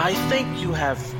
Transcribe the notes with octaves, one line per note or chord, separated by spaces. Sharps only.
B3 D4